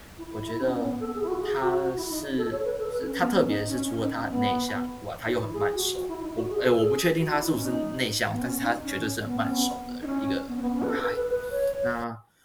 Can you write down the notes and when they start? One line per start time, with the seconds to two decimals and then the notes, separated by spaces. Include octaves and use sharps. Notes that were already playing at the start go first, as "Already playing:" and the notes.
0.18 E4
0.32 E4
0.46 E4
0.59 C#4
0.69 C#4
0.80 B3
0.90 B3
1.00 A4
1.14 G#4
1.23 E4
1.28 F#4
1.41 G#4
1.62 F#4
1.83 F#4
1.96 E4
2.10 D#4
2.38 A4
2.51 C#5
2.65 B4
2.79 A4
2.93 B4
3.06 C#4
3.20 B3
3.34 C#4
3.47 D#4
3.68 C#4
3.89 C#4
4.02 D#4
4.16 C#4
4.30 B3
5.26 D#4
5.40 E4
5.53 G#4
5.74 F#4
5.95 F#4
6.08 E4
6.22 D#4
6.36 F#4
6.50 G#4
6.63 A4
6.77 G#4
7.18 F#4
7.32 E4
7.46 D#4
7.56 C#4
7.65 D#4
8.32 B3
8.42 C#4
8.63 D#4
8.83 C#4
9.24 B3
9.38 C#4
9.51 B3
10.02 D#4
10.07 C#4
10.48 B3
10.57 C#4
10.62 B3
10.76 C#4
10.83 B4
10.89 A4
11.03 B4
11.17 B4
11.30 B4
11.51 C#5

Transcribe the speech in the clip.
我觉得她是。是他特别是除了他很内向以外，他又很慢熟。我哎、我不确定他是不是内向，但是他绝对是很慢熟的一个女孩。那